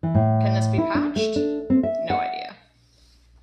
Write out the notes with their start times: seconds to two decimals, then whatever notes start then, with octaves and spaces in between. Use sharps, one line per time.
0.03 E3
0.15 A2
0.78 E4
0.95 D4
1.16 A3
1.36 D4
1.70 C4
1.83 E5
2.10 F#5